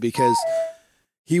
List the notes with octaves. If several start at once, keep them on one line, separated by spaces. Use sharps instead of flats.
A#5
F#5
E5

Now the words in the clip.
because he